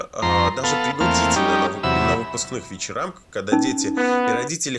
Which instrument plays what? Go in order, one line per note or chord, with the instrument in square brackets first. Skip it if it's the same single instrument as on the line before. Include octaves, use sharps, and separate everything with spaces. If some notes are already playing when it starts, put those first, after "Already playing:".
[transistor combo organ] F2 A#5 C6
B3 A4 F5
E2 A3 A#3 C4 F5 F6
G3 C#4 D#4 G4
E2 C3 F#3 E5 B5 E6
[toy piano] C#4 D#4
[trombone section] B3